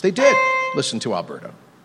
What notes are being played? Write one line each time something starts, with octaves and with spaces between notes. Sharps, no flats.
C5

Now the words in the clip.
They did listen to Alberta